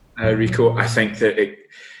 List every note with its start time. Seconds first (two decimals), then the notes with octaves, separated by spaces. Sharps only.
0.23 A#2 F#3
0.47 F#3